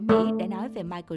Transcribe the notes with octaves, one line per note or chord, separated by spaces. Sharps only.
A3